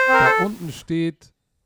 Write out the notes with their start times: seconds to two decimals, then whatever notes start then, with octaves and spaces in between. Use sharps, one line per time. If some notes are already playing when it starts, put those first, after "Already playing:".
Already playing: C5
0.09 C4 A#4
0.25 A4